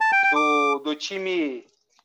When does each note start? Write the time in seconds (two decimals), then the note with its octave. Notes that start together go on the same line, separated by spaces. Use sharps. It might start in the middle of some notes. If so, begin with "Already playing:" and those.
0.01 A5
0.12 G5
0.24 G5
0.36 D6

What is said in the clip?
do, do time